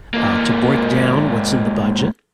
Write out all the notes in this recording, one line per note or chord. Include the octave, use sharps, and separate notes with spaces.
G#2 A#3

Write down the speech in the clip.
uh, to break down what's in the budget.